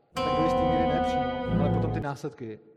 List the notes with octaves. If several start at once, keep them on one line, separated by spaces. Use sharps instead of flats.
F1 D#2 B3 C4
A1 F3 G#3